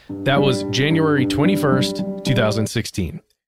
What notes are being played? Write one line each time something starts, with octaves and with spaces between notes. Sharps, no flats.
G2
G3
D4
G2
G2
G3
G3
G3
G3